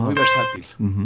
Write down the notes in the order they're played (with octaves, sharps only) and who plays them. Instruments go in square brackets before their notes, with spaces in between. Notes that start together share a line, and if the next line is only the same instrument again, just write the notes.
[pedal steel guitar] C5